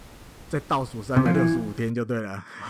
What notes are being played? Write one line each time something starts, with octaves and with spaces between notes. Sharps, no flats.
C3
F3
E3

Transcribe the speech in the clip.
再倒数三百六十五天就对了，